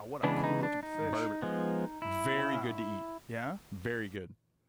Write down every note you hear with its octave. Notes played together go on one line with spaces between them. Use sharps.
C#3 E3 G#3 B3 D4
D#4
D4
D#4
F3 G#3 B3
E4